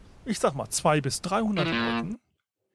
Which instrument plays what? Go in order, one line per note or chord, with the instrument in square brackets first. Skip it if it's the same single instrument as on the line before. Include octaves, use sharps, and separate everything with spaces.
[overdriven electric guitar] F3
E3
A#2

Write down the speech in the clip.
ich sag mal, zwei bis dreihundert Leuten